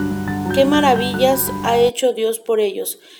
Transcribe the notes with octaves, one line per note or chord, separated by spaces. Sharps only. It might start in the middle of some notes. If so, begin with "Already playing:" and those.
Already playing: G2 D3 F#3 F#6
G2
D3 A6
F#3 G6
G2
G6
G2
D3 G6
F#3 F#6
G2 B5
G2 B5
D3 G5